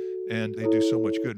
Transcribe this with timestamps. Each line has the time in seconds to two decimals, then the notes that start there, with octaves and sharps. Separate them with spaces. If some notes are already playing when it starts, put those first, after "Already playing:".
Already playing: F#4 A4
0.61 E4 A4 C#5